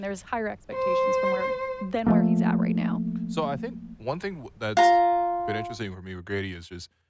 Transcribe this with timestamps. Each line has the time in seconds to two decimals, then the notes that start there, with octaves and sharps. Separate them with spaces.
0.75 C5
2.06 F3 A3 A#3
4.77 F4 A#5